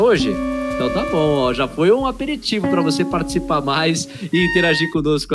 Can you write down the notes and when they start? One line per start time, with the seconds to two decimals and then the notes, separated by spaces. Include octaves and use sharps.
0.20 C4 C#5 D5
2.64 C#4
4.35 A#5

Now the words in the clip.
hoje? Então tá bom, ó, já foi um aperitivo para você participar mais e interagir conosco